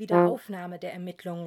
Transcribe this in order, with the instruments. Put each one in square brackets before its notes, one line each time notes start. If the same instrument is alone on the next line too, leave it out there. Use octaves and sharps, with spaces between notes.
[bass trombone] F3